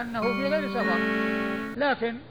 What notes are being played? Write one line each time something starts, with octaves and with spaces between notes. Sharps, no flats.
G3 C#6 F6 C#7
A3 C#4 F#6 A#6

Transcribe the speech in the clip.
أنه في غير سفر. لكن